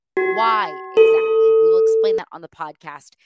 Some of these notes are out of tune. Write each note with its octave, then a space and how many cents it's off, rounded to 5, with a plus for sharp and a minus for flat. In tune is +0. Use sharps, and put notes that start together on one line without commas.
F#4 +40
A4 +20